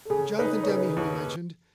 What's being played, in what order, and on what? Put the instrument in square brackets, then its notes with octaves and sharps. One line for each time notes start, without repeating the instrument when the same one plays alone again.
[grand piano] A4
[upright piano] C#3 [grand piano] G#4
[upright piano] D#4 [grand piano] B4
[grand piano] C#5
[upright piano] C#3 [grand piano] B4
[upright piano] D#2